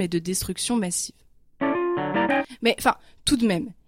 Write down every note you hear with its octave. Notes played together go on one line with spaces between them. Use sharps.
C#4 E4 A4 D5
F4
D3 F#3
G3 A#3 E4 D5 A#5
C#4 D#4 C#5 D#5 G5 G#5